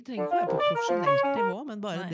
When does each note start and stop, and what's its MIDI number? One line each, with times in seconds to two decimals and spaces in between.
0.17 0.26 50
0.31 0.46 65
0.47 0.59 36
0.59 0.69 74
0.75 0.84 70
0.88 1.05 53
1.06 1.23 73
1.24 1.37 61
1.37 1.50 70